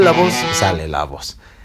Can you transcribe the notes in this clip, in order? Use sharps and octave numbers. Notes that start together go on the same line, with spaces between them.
B2
B2
A2
B2
E3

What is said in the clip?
la voz, sale la voz.